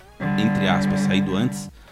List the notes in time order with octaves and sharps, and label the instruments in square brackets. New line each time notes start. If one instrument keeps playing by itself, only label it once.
[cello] D3 G3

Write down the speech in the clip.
entre aspas, saído antes,